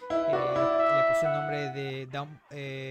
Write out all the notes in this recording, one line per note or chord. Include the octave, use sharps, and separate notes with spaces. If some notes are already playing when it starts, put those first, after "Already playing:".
Already playing: B4
E4
F#4 D5
E4
E5
F#5